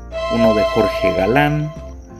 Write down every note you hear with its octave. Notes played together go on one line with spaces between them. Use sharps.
E5 C6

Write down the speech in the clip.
uno de Jorge Galán,